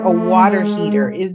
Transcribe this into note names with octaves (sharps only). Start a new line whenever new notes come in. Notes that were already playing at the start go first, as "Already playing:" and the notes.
Already playing: A3
G#3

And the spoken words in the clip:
a water heater. Is